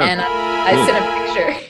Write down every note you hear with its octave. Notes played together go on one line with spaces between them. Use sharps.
A3 F4 A#4 E5 G#5 B5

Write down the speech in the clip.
and I, I cool. sent a picture.